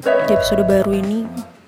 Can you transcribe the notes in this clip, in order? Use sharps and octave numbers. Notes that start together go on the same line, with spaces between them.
B4 C#5 D#5 E5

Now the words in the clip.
di episode baru ini